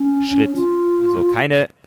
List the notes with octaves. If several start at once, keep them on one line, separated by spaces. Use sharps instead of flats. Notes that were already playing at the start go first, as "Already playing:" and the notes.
Already playing: C#4
F4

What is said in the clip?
Schritt. Mhm. So, keine